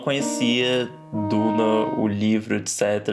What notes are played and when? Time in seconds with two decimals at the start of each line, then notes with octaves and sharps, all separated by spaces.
0.19 A#3 D4 D#4
0.60 D#3
1.16 D#4